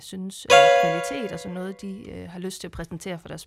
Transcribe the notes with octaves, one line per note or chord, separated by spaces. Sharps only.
B4 C#5 F5